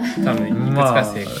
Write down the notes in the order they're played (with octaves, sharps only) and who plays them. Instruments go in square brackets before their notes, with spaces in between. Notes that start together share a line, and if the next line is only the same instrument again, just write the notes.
[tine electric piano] E3 A3 C#4 E4 [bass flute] G3